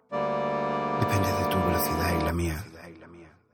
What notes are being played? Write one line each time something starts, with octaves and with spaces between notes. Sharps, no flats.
D2 D3 G3 A#3 D5